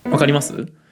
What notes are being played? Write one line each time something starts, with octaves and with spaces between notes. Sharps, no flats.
B3
D#4
D4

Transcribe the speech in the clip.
わかります？